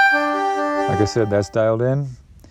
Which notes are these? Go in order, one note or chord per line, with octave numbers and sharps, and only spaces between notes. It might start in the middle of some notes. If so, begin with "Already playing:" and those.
Already playing: G5
D4
G4
D4
G4